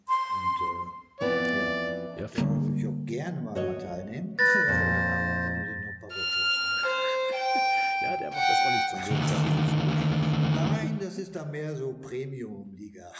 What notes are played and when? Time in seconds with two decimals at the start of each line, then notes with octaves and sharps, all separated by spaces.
0.08 C6
1.21 F2 E3 B3 D5
2.38 D3 G3 A#3
3.55 F#4 C#5 D#5
4.39 B4 A6 A#6
4.68 F2 A#2 C5
6.14 F6
6.86 C5
7.35 G5
8.34 F#5 G5
9.11 D2 D#3